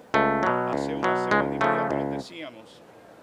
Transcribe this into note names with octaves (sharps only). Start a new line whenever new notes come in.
C#2 A3
B2 F#3
C#2
B2 F#3
C#2 G#3
C#3 F3 A3
C#2